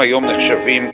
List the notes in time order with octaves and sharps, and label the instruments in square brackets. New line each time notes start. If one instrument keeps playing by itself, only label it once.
[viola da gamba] C4 [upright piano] D#4 G#4